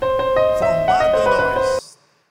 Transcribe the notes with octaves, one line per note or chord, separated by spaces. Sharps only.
C5
C5
D#5
E5
F#5
D#5
C5
B4
B4
C5